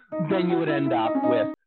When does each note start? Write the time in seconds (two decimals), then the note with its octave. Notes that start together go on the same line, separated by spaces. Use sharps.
0.12 D#4
0.31 E4
0.50 F#4
0.68 E4
0.86 E4
1.05 D#4
1.15 C#4
1.23 D#4